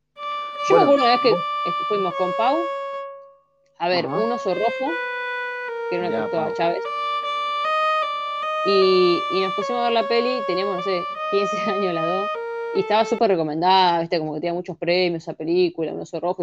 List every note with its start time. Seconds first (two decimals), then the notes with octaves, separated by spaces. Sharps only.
0.18 D5
0.57 D5
0.96 D5
1.36 D5
2.13 C#5
4.11 C#5
4.50 C5
4.89 B4
5.68 A#4
6.07 A#4
6.85 D5
7.25 D5
7.65 D#5
8.03 D5
8.42 D#5
8.82 D5
9.61 C#5
9.99 C#5
10.78 D5
11.17 D#5
11.96 D#5
12.35 A#4
12.75 A4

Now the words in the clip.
Yo Bueno, me acuerdo una vez que vos- fuimos con Pau a ver Ajá. un oso rojo, que era una que actuaba. Chávez. Y, y nos pusimos a ver la peli, teníamos, no sé, 15 años las dos, y estaba súper recomendada, viste, como que tenía muchos premios esa película, un oso rojo,